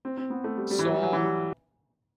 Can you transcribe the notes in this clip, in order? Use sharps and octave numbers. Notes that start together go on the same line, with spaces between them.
C4
C4
B3
A3
G3
G3
E3
F#3
G3
F#3
E3
G3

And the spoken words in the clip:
Saul